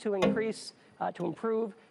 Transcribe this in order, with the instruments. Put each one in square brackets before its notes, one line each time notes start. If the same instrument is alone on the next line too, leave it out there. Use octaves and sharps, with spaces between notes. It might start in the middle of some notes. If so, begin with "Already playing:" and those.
[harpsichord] C2 C3 E3 G#3 C#4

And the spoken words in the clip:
to increase, uh, to improve,